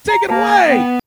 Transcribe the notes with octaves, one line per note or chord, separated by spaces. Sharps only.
A#5
A#3 A5
G#5
B3 G5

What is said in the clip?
Take it away.